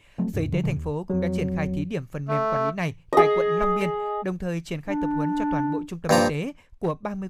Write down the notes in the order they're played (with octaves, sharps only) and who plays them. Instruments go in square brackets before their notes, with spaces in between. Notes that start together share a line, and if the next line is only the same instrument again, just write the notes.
[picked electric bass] F3 F#3 A3 C4
D2 G2 C3
D3 E3 F#3
C2 A#2 D3 F3
D#2
[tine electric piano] F2 F#3
[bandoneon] A3
[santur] G#4 D#5
[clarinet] D4
[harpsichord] G2 F3 A#5 [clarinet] A#3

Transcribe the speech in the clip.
Sở Y tế thành phố cũng đã triển khai thí điểm phần mềm quản lý này tại quận Long Biên, đồng thời triển khai tập huấn cho toàn bộ trung tâm y tế của 30